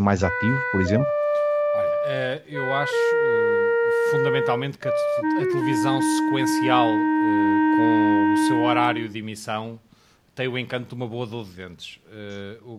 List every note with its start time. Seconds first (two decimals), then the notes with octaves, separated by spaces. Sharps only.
0.23 B4
0.87 D#5
1.00 D5
2.54 B4
2.92 A#4
4.83 D5
5.22 D#4
5.40 F#4
5.50 F4
5.60 D#4
5.98 D#4
6.37 D#4